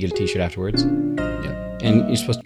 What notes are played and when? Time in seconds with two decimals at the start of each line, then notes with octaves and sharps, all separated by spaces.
0.11 F#4 G#4
0.74 B2 D#3 C#4 D4 F4
1.17 A1 F#3 C5 D#5 F6 A#6
1.85 G3 A#3 D#5 E5 F#5